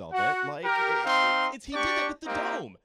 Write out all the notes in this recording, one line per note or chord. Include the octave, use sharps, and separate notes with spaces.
F#4 F#5
G4 A#4
C4 D#4 F5 C6
D4 G4 D5 C#6
A#3 C4 D#4 G4